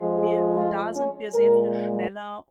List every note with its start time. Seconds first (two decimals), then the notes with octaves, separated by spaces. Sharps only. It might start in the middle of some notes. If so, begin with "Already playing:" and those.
Already playing: F2 F3 G#3
0.17 G#4
0.56 F4
0.96 C#4
1.34 A#2 G#3 A#4